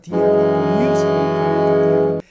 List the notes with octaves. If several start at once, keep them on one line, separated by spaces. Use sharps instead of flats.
F#2 E3 G#3